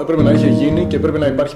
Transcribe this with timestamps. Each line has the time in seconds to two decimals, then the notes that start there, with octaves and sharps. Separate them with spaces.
0.19 G2 A#2 D#3
0.71 F2 G#2
1.24 C3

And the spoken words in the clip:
έπρεπε να είχε γίνει και έπρεπε να υπάρχει